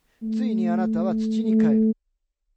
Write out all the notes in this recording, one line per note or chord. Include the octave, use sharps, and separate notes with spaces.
A3
A3